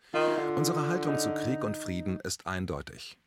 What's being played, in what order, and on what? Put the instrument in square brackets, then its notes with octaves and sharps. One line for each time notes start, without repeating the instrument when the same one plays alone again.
[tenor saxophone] D#3 [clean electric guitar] F4
[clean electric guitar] D#4
[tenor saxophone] D3 [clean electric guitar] F4
[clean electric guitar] D#4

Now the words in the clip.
Unsere Haltung zu Krieg und Frieden ist eindeutig.